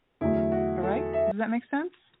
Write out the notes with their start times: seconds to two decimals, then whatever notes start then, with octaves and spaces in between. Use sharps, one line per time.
0.21 E2 D3 F#3 A3 E4
0.52 F#4
0.83 A4
1.14 E5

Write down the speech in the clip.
All right? Does that make sense?